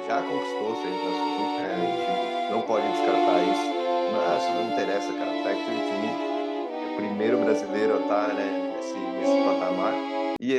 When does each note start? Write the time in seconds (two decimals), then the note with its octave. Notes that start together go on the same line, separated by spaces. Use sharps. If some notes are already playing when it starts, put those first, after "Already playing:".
Already playing: C#4 F#4 A4
0.19 B4 B5
0.69 D4 F#4 A4 A#4 A#5
1.69 B3 E4 F4 G4 F5
2.69 D4 F4 F#4 A4 F5
3.70 C4 F4 A4
4.19 F4 F5
4.70 D4 F4 A4
5.19 E4 E5
5.70 D4 F4 G#4
6.69 B3 D#4 E4 G4 D#5
7.19 D4 D5
7.69 C#4 D4 F#4 A4 C#5
8.20 C#4 C#5
8.70 C4 E4 G4
9.20 C#4 C#5
9.70 C#4 E4 G#4